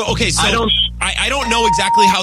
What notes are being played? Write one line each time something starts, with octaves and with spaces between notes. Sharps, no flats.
A#1
A#5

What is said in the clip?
okay, so I don't- I, I don't know exactly how